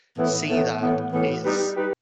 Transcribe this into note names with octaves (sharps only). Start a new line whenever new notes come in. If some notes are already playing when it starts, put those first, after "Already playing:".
A2 E3 B3
A2 E3 B3
A2 E3 B3
A2 E3 B3
G3 D#4 G4 B4
G3 D#4 G4 B4